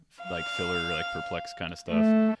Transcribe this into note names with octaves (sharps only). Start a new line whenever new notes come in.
F5
A3